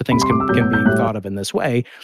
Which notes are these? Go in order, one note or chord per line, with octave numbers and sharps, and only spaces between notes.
C3 G3 B5
C6
D6
E6
B2 F#3 G6
G6
G6
A2 G3 F#6